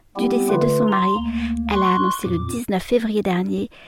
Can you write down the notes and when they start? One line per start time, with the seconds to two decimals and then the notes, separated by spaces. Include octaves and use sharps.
0.16 G3 B3 C4 E4 G4
0.50 D3 A3 F4 B4
0.88 A#5 C6
1.16 D2 A#3
1.72 C6 C#6 F#6
2.24 F2 A#2 D6